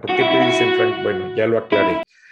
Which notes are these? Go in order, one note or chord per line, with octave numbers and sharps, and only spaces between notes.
F#4
E4
E4
F#4
E4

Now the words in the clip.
¿por qué te dicen, Frank? Bueno, ya lo aclaré.